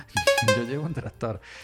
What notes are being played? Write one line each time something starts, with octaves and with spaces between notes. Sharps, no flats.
G#5
C#5
G#5
C5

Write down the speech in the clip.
yo llevo un tractor.